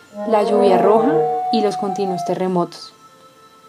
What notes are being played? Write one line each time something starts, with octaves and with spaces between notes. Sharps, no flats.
G#3
A3
A#3
B3 D5
A#3
G#5
A3
D#3 G5
F#5
F#5
G5
F5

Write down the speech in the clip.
la lluvia roja y los continuos terremotos.